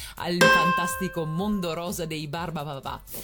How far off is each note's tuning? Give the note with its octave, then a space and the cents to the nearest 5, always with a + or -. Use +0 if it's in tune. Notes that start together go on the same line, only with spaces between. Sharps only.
C5 +10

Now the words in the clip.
al fantastico mondo rosa dei Barba Papà.